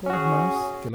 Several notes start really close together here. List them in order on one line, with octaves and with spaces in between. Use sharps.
C#4 F#4 G#4